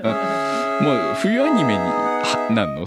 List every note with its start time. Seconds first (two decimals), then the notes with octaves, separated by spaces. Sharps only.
0.04 C#4 G#4 E5
1.38 B3 D#4 G#4
2.05 F#5
2.27 E5
2.49 D#5